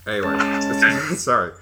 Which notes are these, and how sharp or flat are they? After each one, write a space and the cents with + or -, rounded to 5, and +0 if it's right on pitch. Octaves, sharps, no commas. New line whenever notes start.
G#3 +0 C#4 +0 A5 +10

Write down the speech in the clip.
Anyway, sorry.